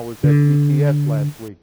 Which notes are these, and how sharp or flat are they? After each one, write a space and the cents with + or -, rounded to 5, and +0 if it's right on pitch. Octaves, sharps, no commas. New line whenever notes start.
D3 -15